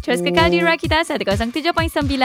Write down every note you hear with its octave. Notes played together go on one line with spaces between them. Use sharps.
F3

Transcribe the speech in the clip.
Terus kekal di Rakita 107.9